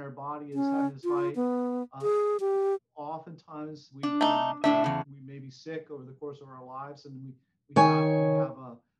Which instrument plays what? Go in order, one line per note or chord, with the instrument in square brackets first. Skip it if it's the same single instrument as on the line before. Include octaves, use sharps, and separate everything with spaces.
[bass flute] C#4
F4
B3
G#4
G4
[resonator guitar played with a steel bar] D4
[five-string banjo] A3 D#4
[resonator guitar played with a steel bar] A2 D4 E5 [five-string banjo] A3
[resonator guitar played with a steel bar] E2 C#3
[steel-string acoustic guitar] D#3 C#5 G#5